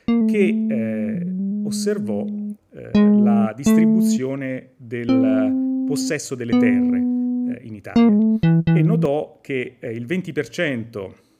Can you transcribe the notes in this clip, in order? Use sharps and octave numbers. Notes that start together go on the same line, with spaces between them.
A#3
A3
G#3
A3
F3
F#3
G3
G#3
G#3
A3
C4
B3
A#3
G#3
A3
E3
E3
D#3
E3